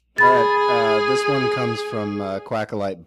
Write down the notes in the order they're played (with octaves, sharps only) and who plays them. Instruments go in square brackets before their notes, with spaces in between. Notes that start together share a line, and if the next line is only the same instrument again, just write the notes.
[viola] G#4 [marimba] B5 A6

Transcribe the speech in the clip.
All right. Uh, this one comes from uh, Quackalite